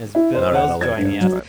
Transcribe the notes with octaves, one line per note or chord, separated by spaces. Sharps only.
E4
C5
F#5
G#6
G2
F#3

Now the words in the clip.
Is Bill, right, Bill's I'll let it go. joining us,